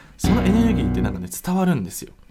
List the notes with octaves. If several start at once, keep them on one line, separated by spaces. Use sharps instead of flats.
B1 F#2 A#2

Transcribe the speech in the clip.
そのエネルギーってなんかね伝わるんですよ